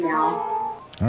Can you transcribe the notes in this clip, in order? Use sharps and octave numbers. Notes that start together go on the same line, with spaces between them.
B4
A#3
G#4
A4